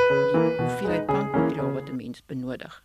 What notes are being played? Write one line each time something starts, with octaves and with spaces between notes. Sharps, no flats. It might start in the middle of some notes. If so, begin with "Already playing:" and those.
Already playing: B4
C#3
E3 A#3
B2
G#3 D#4
C#3 G#4
E3 A#3 C#4
C#3